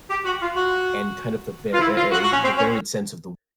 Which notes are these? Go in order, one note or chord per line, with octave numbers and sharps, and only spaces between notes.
G4
F#4
F4
F#4
F4
E4
F4
F#4
F#4
C#4
C4
C#4